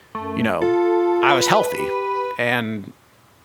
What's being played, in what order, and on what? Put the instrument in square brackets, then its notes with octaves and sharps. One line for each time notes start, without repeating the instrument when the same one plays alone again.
[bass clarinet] F#2 [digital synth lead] A3
[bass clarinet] F4 [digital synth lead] A4
[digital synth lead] B4
[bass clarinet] G4